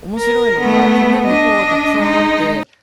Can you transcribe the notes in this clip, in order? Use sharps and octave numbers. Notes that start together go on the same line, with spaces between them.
A#4
A3 B3
D4 D#5
G#3 D#4